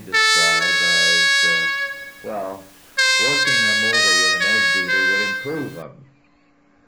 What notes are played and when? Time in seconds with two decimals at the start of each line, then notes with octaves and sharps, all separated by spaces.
0.14 A4
0.61 C#5
2.98 C5
3.45 C#5
3.93 D#5
4.40 C#5
4.88 C5